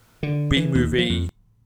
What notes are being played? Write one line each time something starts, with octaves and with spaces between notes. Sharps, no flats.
D3
E3
D#2
F3
F2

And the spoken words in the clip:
B movie,